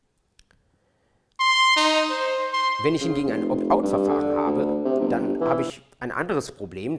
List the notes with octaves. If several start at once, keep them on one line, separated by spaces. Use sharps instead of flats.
C6
D#4
C5
C6
C#3
F1
G2
D3
D2
C3
G1
E3